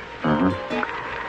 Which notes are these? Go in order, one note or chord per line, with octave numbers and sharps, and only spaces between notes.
C5 A#5 C6
G#4 D5
B3 A4 B4 D#5 G#5